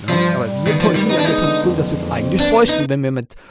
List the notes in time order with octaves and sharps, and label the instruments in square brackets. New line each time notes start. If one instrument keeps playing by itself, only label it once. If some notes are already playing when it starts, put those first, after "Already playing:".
[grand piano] G2 [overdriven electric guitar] F3
[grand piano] G3
G3
[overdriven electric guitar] D#3 [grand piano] B3
[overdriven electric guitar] F3
[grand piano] D#3
[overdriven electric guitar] G3
[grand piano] B3 [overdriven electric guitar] D#4
[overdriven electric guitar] D4
[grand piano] G#3 [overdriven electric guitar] D#4
[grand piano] D3
F2
F2
F2
C4
[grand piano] B3 [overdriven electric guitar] D4
[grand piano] B3
[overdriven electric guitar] D#4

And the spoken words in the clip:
Ne? Aber wir sind ja in der Position, dass wir es eigentlich bräuchten, wenn wir mit